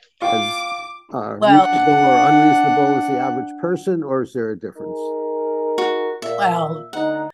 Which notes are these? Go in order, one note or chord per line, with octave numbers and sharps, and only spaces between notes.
F4 F5 G5 D6
D4 F#5
D#4 G#4 A#4
F#4
A#2 E5
D2 D#4 F#5